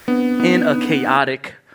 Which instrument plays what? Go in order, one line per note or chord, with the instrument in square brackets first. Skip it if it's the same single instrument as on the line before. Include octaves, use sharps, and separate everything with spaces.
[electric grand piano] B3 [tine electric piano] C4 D4
[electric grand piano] B3 [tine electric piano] C#4 D#4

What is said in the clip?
in a chaotic